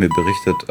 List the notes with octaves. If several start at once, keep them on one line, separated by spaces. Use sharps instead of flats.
B5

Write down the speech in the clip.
mir berichtet,